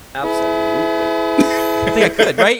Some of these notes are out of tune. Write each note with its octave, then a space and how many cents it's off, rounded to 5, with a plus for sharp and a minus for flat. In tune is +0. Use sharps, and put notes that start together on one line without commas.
E4 +0 G#4 +45 B4 +40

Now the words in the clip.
Absolutely. I think I could, right?